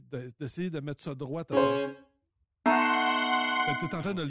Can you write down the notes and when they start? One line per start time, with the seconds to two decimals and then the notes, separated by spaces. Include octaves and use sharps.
1.52 C#3 C#4 C5
2.66 A3 B3 D#4 F#5 A#5 C6